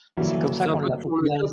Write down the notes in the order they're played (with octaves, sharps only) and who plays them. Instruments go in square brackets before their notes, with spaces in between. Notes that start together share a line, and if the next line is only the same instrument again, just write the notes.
[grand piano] G2 D3 F#3 A#3 [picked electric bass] E3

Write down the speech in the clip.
Et c'est comme ça qu'on l'a popularisé.